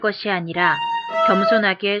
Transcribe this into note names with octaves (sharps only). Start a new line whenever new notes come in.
A#5
E5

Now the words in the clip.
것이 아니라 겸손하게